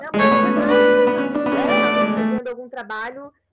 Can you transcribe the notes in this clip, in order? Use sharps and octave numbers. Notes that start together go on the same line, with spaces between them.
G#3
A3 C#5
B3
C#4
D4
D4 B4
B3
C#4
D4
B3
C#4
B3
A3 D5
B3
A3
G#3
A3